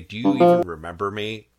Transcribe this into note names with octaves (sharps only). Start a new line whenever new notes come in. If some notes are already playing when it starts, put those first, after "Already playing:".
G2
F3